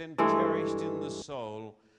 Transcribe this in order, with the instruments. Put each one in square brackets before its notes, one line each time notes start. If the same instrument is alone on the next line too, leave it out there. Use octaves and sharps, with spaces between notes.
[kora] G2 E3 G#3 A3